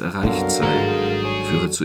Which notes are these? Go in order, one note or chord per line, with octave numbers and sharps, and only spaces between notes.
C2 F#2 D3 F#3 B3 A#4 F5
G#1 G#2 G3 G#4 A#5
C#5 G#5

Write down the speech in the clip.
erreicht sei, führe zu